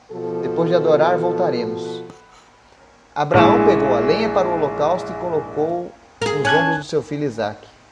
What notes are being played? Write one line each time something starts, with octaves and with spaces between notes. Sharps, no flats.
B2 F3 A4
A#1 G#3 E4 C#6 E7
G#4 A#4
C#4 G#5 A5 F#6 G#6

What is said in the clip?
Depois de adorar, voltaremos. Abraão pegou a lenha para o holocausto e colocou nos ombros do seu filho Isaque.